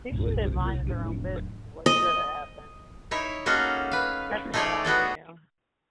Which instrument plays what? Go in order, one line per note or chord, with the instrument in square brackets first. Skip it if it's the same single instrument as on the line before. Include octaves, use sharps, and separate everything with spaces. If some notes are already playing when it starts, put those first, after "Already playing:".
[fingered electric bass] F1 C2 G2 A#2
D1 B1 C3 F#3
F1 A2 F#3 D4
[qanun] D#5
[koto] D#4 E4 C#5
A#3 C#4 D#4 F#4 G#4 A4
B4 F5
A3 D#4 G#4 C#5 D5 G5
B3 F#4 G#4 A4